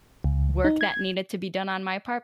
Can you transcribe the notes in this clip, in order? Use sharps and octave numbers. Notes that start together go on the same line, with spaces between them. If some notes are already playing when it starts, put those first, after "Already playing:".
C#2
D#4
G#6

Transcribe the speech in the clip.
work that needed to be done on my part.